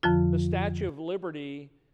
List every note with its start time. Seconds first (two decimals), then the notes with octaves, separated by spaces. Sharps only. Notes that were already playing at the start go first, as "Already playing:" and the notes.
0.03 F2 D3 F3 F4